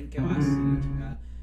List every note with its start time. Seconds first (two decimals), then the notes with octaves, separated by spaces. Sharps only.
0.18 C3
0.24 F3
0.30 F#3
0.36 D3
0.42 C#3